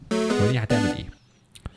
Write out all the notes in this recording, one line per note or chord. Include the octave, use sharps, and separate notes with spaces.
F#3 A3
G#3 B3
B3 D4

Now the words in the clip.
وريني هتعمل إيه.